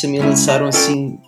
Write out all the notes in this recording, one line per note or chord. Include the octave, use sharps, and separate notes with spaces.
C#3 G#3 C#4 E4
D#5 A5
C#4 F4 A4 D5 G5